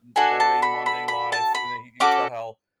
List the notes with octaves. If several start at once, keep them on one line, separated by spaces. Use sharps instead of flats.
D4 F#4 A4 G#5
A5
B5
B5
B5
A5
B5
C#4 F#4 A4 D6